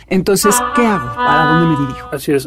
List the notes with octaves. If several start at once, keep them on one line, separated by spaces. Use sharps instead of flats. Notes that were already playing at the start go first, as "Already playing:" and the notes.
D4
B3
D4
B3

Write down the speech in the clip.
Entonces, ¿qué hago? ¿Para dónde me dirijo? Así es.